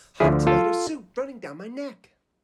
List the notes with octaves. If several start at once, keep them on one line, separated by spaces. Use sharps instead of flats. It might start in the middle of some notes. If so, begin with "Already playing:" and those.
D2 D3 F3 E4 G#4
F4 A4